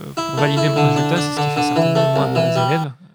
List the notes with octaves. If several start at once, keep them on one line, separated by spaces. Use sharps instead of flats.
E4
A3
E4
D3
D4
D4
D3
D3
E3
A3
C2
E3
G3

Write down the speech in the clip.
pour, valider mon résultat. C'est ce qui fait certainement de moi un mauvais élève.